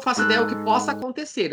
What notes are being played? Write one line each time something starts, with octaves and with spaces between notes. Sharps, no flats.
G#2 D#4 A4 E6 F#6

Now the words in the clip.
faço ideia do que possa acontecer.